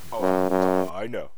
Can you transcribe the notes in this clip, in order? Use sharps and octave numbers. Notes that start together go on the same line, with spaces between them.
F#2
F#2